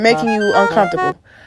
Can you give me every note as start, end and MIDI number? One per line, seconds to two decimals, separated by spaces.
0.09 0.22 51
0.27 0.35 80
0.41 0.53 91
0.54 0.69 70
0.70 0.82 52
0.83 0.92 77
0.97 1.09 66